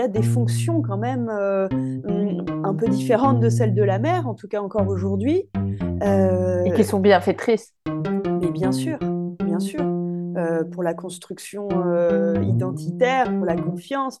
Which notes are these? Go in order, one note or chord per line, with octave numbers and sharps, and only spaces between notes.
A#2
C3
F3
G3
F3
D#3
C3
A#2
G2
G2
F2
G2
D#3
G3
F3
D#3
C3
F3
G3
F3
F3
G3
G2
A#2
C3
D#3
F3
G3
F3
D#3
F3